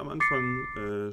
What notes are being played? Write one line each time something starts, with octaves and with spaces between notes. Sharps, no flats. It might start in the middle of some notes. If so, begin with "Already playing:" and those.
D6 A6 C7 C#7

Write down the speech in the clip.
am Anfang äh,